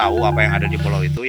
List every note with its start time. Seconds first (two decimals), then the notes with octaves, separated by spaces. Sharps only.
0.02 E2 F4
0.18 D3
0.33 E2
0.49 F3
0.64 E2
0.79 D3